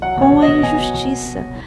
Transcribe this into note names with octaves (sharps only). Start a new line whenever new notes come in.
F#3 F#5
B2 C#5
B2
D#5
B2
B2 G#5
F#3
B2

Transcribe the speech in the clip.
com a injustiça,